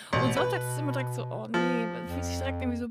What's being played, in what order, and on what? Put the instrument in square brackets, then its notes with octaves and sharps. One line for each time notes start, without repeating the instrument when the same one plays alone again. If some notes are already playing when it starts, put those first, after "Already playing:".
[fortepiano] A1 [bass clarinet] B2
[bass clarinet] B2 [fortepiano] B4
[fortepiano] F3
[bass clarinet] F2